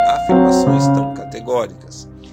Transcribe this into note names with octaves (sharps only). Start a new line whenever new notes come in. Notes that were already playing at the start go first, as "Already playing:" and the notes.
Already playing: F5
F#3 C4
C#3